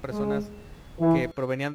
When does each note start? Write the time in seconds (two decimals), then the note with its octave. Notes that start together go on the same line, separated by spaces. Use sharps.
0.11 G#3
1.00 E3